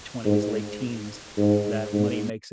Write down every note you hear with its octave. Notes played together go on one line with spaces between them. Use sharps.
G#2
G#2
G#2